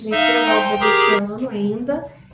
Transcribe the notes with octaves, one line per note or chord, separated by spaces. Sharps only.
D#4 E5 F5
C5 G5
G4 G#4 A#4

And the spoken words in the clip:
inicia as obras esse ano ainda.